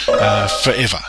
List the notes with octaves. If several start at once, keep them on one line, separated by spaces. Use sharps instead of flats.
C#5
D#6
D#5
G5